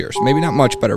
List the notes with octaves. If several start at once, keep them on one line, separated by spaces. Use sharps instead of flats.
G4 G#5 B5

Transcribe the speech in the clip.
year's. Maybe not much better,